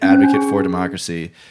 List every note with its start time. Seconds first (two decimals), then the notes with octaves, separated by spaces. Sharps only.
0.02 C#4
0.13 C5
0.23 D4
0.34 G#4